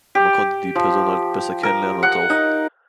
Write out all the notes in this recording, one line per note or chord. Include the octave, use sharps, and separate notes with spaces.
G4
F3
A#4
F#5
D#4